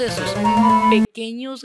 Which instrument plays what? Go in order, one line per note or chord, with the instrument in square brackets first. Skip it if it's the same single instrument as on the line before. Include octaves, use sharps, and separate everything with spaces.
[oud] F3
F#3
G3
G#3
[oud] A3 [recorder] A#5
[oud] A#3
[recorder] B5
[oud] A3
[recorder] B5